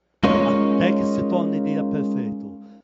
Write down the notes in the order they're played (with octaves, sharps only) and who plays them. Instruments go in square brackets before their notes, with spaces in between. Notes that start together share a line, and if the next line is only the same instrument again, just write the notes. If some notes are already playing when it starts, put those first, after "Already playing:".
[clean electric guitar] G#3 C#4 D#4 F4 A#4 C#5